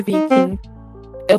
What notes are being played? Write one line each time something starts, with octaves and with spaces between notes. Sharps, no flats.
D#4
C4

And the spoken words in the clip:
Viking. Eu